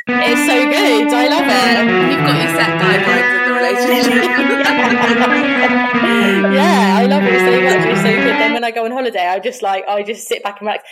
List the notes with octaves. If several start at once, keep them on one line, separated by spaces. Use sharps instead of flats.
B3
D4
C#4
B3
A#3
A#3
F#3
E3
D3
E3
E3
E3
F#3
G3
B3
A#3
B3
C#4
D4
B3
A#3
B3
A#3
B3
D4
C#4
B3
B3
A#3
G3
G3
F#3
F#3
E3
G3
G3
C#4
D4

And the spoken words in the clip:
it's so good. I love it. You've got your set guidelines in the relationship. yeah, I love it so much. It's so good. Then when I go on holiday, I just like I just sit back and relax.